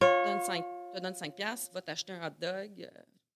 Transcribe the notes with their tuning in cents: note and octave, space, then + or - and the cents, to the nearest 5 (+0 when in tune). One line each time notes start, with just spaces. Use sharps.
F4 +20 C#5 -20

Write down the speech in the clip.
donne 5, te donne 5 piastres, va t'acheter un hot dog, euh,